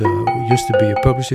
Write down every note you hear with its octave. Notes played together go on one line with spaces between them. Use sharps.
F4
G5
G5
C5
G5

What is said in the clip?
a who used to be a publisher,